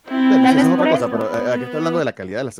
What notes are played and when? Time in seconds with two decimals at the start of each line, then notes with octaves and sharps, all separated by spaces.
0.09 C4 E4
0.55 B3
1.02 B3
1.48 B3